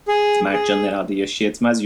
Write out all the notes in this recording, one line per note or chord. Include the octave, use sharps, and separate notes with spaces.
G#4
G#4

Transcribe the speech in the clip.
Mertcan'ın herhalde yaşı yetmez.